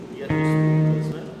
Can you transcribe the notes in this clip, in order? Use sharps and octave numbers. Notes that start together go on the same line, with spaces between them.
D#3